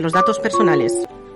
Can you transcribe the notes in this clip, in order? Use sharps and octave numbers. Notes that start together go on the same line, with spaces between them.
C#5 D6
F4 C#6